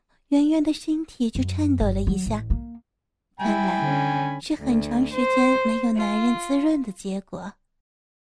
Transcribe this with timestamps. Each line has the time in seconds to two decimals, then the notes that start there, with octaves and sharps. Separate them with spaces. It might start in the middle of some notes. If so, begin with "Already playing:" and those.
1.35 F#2
1.80 G1
2.07 F#3
2.26 A1
2.50 A#3
3.40 G3 E4 G5 G#5 B5
3.81 D3 C#4
4.59 D2
5.12 C5
5.97 F4